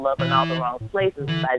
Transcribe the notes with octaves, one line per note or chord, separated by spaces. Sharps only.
B2 E3
A2
B2
D3
E3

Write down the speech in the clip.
love in all the wrong places because I